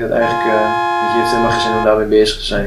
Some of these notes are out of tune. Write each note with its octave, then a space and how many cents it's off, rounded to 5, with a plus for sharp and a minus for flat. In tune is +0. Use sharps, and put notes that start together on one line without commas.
F4 +0 G#5 +20